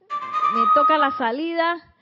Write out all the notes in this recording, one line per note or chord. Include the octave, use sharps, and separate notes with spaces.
D6
C6
D#6
D6
D#6